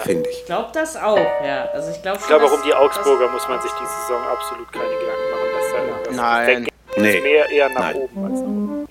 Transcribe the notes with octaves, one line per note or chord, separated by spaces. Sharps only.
B4
D5 D#5 F#5 A#5
G#4 E5 C6
A4 C5
C5
A5
G3
C4
G#3
D4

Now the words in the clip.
finde ich. Ich glaube das auch, ja. Also ich glaube auch um die Augsburger muss man sich die Saison absolut keine Gedanken machen, dass da Nein. irgendwas Nein. Nee, mehr eher nach Nein. oben als nach unten.